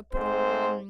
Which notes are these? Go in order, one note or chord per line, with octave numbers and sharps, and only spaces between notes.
G#2 C4 C5